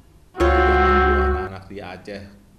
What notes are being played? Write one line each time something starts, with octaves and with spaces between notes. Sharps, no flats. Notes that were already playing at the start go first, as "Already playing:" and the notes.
C#2 C4 F4 F#4 C#5